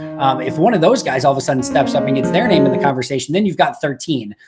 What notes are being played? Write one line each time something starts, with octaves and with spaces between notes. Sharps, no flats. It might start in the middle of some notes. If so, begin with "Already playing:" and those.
Already playing: D#3
D#3
F3
C#4
C4
A#3
G#3
F3
G#3
F#3